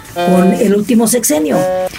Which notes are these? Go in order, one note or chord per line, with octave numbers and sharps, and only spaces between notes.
F3
F#3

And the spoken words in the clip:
con el último sexenio